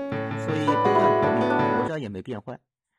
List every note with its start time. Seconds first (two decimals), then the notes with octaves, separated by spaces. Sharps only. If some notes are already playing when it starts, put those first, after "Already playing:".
Already playing: C#4
0.12 A2
0.31 A2
0.48 A2
0.67 D4 B4
0.84 G#3 F#4
0.95 E4
1.04 G#3
1.22 A2 D4
1.41 B3
1.50 D4
1.59 A2